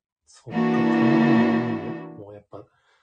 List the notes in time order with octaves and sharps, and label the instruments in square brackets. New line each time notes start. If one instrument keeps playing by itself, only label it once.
[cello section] E3 A#3 D4 E4 F#4